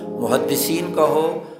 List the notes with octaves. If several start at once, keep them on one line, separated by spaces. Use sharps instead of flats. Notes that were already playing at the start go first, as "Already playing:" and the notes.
Already playing: G2 F3 G#3
A#4
A#4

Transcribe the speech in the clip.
محدثین کا ہو